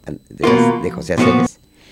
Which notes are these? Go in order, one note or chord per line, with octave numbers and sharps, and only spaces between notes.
B2 A#3 F4
A#2 F3 B3 F#4